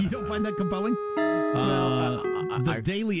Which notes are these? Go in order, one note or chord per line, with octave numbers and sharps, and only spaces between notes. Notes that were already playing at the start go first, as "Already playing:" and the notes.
G#4
D#4 E5 A6
F#4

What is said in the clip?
You don't find that compelling? uh, the Daily